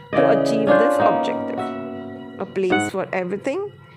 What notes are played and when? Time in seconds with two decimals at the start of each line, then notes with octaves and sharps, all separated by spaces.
0.13 C#3 E3 D5 D#5
0.67 C#4 D4 F4 C5
1.00 A#3 B3 D#4
1.57 F#4 E5
2.70 G#2 F#5